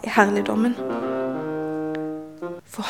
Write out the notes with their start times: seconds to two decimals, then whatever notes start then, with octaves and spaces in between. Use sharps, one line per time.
0.16 A#2
0.21 G2
0.78 C3
0.89 A#2
1.01 C3
1.34 D#3
2.42 F3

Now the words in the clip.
i herligdommen. For